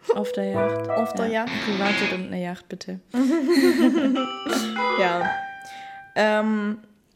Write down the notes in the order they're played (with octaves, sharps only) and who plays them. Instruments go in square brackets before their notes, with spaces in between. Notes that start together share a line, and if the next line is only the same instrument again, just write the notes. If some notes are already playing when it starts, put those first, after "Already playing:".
[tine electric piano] B4
[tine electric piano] A2 [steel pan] E4 B4 D6
[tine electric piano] D#5 F#5 D6 [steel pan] E5
[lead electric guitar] F2 A2
[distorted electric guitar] G#3
[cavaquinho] G4 [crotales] E6 F#7
[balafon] A3 F4 A#4
[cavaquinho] G#4 B4 D#6 [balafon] G5 [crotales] F#6 C7
[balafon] F#4 A#4
[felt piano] G5 G6